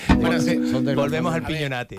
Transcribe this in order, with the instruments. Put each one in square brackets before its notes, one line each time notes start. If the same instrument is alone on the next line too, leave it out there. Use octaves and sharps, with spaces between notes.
[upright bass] B3 D#4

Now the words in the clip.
Bueno, sí. Son de Volvemos al A ver, piñonate.